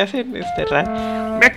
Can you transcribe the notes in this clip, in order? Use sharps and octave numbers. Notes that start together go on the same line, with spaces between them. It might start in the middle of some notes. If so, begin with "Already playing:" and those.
F5
A4
A3 F5
E5